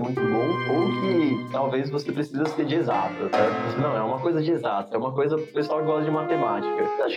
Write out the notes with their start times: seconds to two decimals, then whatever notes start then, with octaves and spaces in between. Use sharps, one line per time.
0.17 B2 G4 C6
2.45 D#3
2.91 F3 D4
3.33 A#2 A3 C4 C#5 D#5 F#5
5.56 F4
6.28 F4
6.61 G#4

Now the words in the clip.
muito bom, ou que talvez você precisa ser de exatas, né? Não, é uma coisa de exatas, é uma coisa pro pessoal que gosta de matemática. Você acha